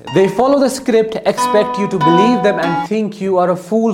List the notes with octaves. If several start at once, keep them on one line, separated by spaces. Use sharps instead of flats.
A#5
B3
B3
C#4